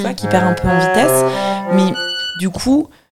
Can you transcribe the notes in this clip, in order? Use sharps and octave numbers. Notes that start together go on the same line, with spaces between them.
G#2
F#3
C3
G3
F3
F#6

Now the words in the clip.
vois, qu'il perd un peu en vitesse. Mais du coup,